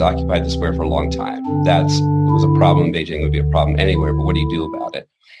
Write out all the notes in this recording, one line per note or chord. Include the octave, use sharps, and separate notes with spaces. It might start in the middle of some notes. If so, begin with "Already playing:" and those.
Already playing: D2 C3 E3 C4
G2 D3 D4
E4
D2 D3
E4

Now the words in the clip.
occupied the square for a long time. That's it was a problem in Beijing, would be a problem anywhere, but what do you do about it?